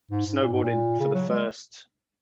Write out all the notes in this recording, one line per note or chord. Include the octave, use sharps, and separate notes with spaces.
G#2
G#2
A#2
G#2
A#2
C#3
F#3
G#3